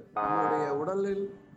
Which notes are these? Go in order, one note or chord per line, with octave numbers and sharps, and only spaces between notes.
G#2 F#5 D#6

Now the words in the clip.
நம்மளுடைய உடலில்